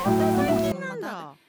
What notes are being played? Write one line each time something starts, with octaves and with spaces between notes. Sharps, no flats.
A2 F#3 G5
G5
F#5
A2 F#3 E5